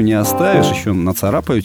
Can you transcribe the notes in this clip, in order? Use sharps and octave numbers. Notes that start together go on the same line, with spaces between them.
G2 C4
D3 G3 D4 F4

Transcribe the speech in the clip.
не оставишь, еще нацарапают